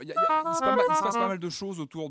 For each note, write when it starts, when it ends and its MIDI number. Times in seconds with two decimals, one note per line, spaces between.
0.17 0.29 76
0.29 0.39 63
0.45 0.57 64
0.61 0.71 60
0.76 0.86 71
0.89 0.98 63
1.01 1.09 55
1.13 1.25 58